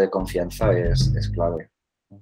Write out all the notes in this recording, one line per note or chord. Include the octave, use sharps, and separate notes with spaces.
F#1
A#2 A3
F1 C3
G#1 D#2